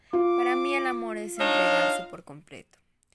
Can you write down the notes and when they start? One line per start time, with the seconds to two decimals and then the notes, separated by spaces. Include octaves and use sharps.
0.13 F4 D6
1.39 D4 D#4 C#5 F5